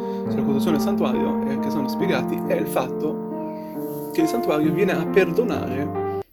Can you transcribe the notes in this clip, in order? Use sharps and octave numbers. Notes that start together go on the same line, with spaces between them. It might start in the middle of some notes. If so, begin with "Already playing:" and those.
Already playing: G3 A#3
A2
G4
A#3
D#4
F3
D3
A3
D#4
D3
F4
F3
C4
G2
G4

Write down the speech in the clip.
sulla costruzione del santuario, e che sono spiegati, è il fatto che il santuario viene a perdonare